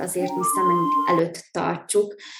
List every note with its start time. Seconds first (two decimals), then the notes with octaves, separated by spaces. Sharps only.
0.18 D4 G5
0.29 A#5
0.34 A#4
0.41 D6
0.50 D4 C6
0.66 A#4
0.82 D4
0.97 A#4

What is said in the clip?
azért mi szemünk előtt tartsuk,